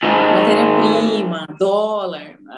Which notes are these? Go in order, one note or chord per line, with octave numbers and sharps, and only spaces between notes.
G#2 D#3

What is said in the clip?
hum. matéria-prima, dólar,